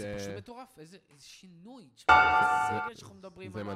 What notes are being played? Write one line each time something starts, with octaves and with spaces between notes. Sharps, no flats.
F#5 A5 D6 F6